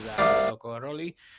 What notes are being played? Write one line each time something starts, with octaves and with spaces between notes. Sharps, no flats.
C2 C3 G3 D5 F5